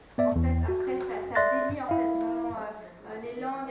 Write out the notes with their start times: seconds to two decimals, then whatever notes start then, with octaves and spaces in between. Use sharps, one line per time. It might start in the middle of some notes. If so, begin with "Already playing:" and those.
0.18 B3 D5 E5
0.36 E2
0.68 F#4
1.35 D5 E5 C6 F#6 A6 A#6
1.89 E4 F5